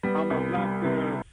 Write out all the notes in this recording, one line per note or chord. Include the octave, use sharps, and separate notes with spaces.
G3 B3
C2
G3
C3